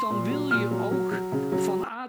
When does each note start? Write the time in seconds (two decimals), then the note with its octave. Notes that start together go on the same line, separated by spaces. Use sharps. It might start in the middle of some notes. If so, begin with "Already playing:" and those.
Already playing: C6
0.10 A#2
0.31 F#3
0.51 A#2 F6
0.71 F#3
0.91 F#3
1.11 F#3
1.32 C#3
1.52 F#3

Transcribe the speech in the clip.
dan wil je ook van A